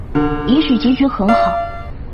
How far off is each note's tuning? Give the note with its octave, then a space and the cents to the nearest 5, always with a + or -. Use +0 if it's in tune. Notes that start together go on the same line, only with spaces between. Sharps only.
D3 +0 A#4 -45
D5 -10 F5 -35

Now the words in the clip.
也许结局很好，